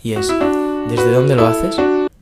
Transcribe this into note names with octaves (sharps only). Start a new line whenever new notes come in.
F#4
E4
D4 F#4
F#4 B4
E4 A4
D4 F#4